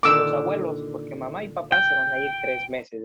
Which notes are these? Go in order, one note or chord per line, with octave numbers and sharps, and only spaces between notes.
A#2 D3 D#3 D6 E6
G5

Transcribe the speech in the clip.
con tus abuelos, porque mamá y papá se van a ir tres meses